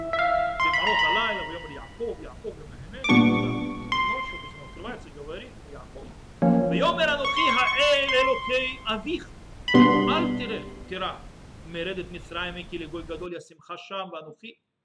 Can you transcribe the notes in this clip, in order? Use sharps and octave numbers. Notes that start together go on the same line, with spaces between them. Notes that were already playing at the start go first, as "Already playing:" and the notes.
Already playing: E3 E5
E5
F5
C6
B5
A#5
B5
D6
A#2 G3 B3 D4 C#6
C6
F3 A#3 C#4
C#6
C6
C#6
C#6
C6
B5
B2 G3 B3 D4 C6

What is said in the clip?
Бемарот Алайла, в Йомр Яков, Яков, Йомр Хенени, то есть, да, ночью, то есть он открывается и говорит ему Яков. В Йомр Анухиха Эль Элокей Авиха, Альтирех Тира, Мередет Мицраиме Килигой Гадоль Симхашам Ванухи,